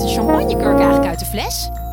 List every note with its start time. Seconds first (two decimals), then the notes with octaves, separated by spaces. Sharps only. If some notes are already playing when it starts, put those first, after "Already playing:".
Already playing: G#2 F3 A#3
0.25 D#4
0.63 C#4